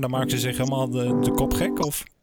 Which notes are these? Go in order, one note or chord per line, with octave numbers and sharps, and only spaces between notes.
D3 G3 B3
D3 G3 B3